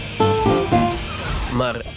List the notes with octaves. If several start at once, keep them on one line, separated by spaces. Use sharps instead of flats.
G2 A4
D3 F3 G4
D#2 F4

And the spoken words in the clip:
Maar